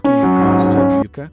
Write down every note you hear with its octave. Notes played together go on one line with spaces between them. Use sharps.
C#4
F#3
G#2
G#2
C#4